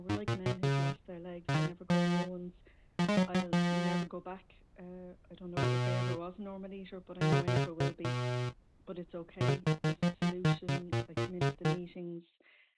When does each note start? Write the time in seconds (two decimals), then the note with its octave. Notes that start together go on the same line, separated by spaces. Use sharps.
0.09 G#2
0.28 A#2
0.46 B2
0.63 C#3
1.49 C#3
1.54 D#3
1.90 F3
2.99 F3
3.09 G#3
3.17 F#3
3.35 F#3
3.53 F3
5.57 C#3
5.63 B2
7.21 D#3
7.32 C#3
7.48 B2
7.56 C#3
7.80 C#3
8.05 B2
9.41 B2
9.48 C#3
9.67 D#3
9.85 D#3
10.03 F3
10.21 F3
10.45 D#3
10.69 C#3
10.93 A#2
11.17 A#2
11.41 C#3
11.65 D#3